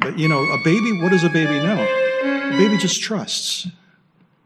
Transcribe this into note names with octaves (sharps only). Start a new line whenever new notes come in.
C#6
D6
G#5
D5
C5
C#4
B5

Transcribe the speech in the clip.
But you know, a baby, what does a baby know? The baby just trusts,